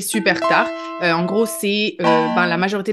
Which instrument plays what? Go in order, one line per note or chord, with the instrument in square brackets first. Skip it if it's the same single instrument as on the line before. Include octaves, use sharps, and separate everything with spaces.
[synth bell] E4
[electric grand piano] E5 C6
[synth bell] A#3 D#5 [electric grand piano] G5 A5 B5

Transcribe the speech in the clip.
super tard. Euh, en gros, c'est ben, la majorité